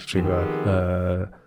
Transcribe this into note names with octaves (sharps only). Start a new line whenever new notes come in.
D#3 F3 B3 C4 G4 G#4